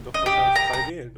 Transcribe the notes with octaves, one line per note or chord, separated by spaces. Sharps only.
D#5
G4
A#5
A#5